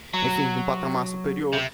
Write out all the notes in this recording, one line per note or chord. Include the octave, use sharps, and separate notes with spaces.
F#3
C3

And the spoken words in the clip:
enfim, de um patamar superior.